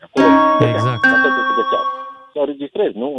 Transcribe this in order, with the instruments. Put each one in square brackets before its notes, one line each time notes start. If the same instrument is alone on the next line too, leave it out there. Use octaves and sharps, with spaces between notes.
[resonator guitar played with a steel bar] C#4 D#4 [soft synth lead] C#6
[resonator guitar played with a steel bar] C4 [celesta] G6